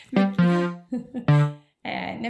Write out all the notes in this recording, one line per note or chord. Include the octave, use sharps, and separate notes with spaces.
G3
F3
D3